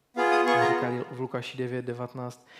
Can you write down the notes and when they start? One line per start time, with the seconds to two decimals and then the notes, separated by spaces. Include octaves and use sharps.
0.16 B3 F4 G#4 F5
0.32 D#6
0.46 B3 F4 G#4 C#6
0.61 A#5